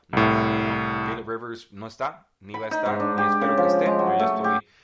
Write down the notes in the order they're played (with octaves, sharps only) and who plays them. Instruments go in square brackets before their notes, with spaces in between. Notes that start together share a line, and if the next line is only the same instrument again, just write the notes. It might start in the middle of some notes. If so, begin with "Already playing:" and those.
[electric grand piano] C2 A2
[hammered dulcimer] B5
D#4
G#2
D4
G4
C#3
F3
G#3
F#3
A3
G4